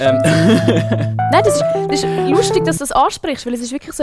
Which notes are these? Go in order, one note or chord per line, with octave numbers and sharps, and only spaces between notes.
A2 E5
A2
A2
A2
E3 F#5
E5
E3 D5
E5
E3 G4
G4
E3 G4
F#4
C3 G4
A4
E3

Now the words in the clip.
Ähm, Nein, das ist, das ist lustig, dass du das ansprichst, weil es ist wirklich so